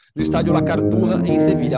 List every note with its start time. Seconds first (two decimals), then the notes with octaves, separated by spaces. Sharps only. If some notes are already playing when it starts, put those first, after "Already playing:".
0.19 D#2
0.34 D#1
0.49 D#3
0.61 F#2
0.74 G#2
0.93 A2
1.13 F2
1.29 D#3
1.47 E2
1.60 D3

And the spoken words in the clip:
no estádio La Carturra, em Sevilha.